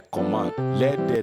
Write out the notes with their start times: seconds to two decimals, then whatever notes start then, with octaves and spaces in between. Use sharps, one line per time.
0.16 F3 B3 D4 A4
0.58 C3 G4
0.98 E3 G3 C4